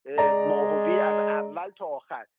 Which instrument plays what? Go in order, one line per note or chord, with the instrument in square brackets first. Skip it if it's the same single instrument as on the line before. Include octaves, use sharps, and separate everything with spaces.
[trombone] G#3 [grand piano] D5 A#5